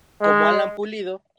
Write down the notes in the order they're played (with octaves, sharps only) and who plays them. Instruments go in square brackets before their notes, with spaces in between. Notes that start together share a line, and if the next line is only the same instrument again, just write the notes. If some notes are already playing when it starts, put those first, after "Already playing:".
[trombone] G#3